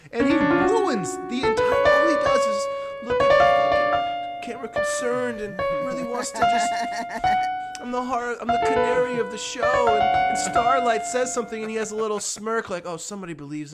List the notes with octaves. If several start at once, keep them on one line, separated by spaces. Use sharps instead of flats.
C#4
D4
D4
F4
F#4
A4
B4
C#5
D5
C#5
B4
C#5
D5
F5
D5
F5
D5
C#5
F5
F#5
F5
A4
B4
D5
C#5
F5
F#5
F#5
F5